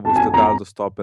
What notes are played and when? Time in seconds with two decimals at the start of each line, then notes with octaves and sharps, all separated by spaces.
0.05 A5
0.16 G#5
0.34 A#5